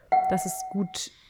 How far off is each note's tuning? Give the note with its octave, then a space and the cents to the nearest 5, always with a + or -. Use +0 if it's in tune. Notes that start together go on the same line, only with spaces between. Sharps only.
F#5 +25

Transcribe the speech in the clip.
dass es gut